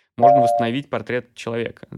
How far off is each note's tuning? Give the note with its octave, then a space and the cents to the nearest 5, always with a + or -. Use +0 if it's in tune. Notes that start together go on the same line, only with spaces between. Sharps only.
D5 +0 F5 +0